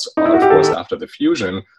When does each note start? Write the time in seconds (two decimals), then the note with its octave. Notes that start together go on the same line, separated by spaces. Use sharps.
0.17 D#4
0.25 E4
0.34 F#4
0.42 G4
0.50 D#3 A4